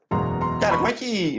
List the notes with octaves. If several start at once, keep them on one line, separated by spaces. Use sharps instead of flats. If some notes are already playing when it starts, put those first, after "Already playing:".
F#1 E2 B2 G#3 A#5 C6
A#5 C6
B5 C#6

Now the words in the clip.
Cara, como é que.